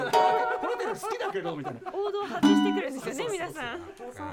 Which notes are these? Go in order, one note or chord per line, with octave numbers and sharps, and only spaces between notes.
F#4 A4 D#5 A#5
G#3 C#4 D4 F#5 B5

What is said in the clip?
コラテコラル好きだけどみたいな。王道外してくるんですよね皆さん。